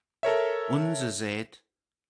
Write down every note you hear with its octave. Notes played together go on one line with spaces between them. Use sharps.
A4 A#4 C#5 E5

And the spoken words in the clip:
Unse sät,